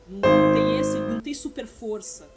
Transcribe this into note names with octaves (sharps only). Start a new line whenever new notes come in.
G#1 C5